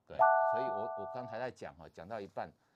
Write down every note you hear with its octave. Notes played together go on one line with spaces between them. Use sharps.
E5 F#5 A5 D6 F#6